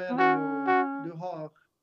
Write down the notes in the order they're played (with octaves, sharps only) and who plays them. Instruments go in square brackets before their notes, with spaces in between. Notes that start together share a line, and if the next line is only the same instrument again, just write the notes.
[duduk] B3
[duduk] C#4 [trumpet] F#4
[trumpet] F#4